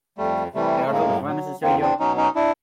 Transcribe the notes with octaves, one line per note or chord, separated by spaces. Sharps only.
F2 G3 A3
C3 E3 G3 A3
A3
A2 G#3 A#3
F#3
E2 A#3 C4
C4 D4
B2 F#3 C#4 D#4
C#4 D#4
D4 E4